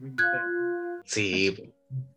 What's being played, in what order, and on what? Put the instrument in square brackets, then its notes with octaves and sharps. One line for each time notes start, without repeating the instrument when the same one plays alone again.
[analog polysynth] F4 [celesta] F#6 G#6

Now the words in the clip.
mismo tema. sí.